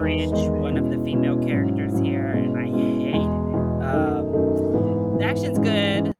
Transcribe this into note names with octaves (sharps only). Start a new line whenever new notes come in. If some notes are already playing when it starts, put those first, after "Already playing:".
Already playing: E2 D#3 G#3 B3 D#4
E2 D#3 G#3 B3 D#4
B2 G#3 C#4 E4
B2 G#3 C#4 E4
G#2 F#3 C#4 E4
G#2 F#3 C#4 E4
B2 G#3 C#4 E4
B2 G#3 C#4 E4
E2 B2 G#3
E2 B2 G#3
F#2 D#3 A3 D#4
F#2 D#3 A3 D#4
G#2 E3 B3
G#2 E3 B3
G#2 E3 G#3 C#4
E3 G#3 C#4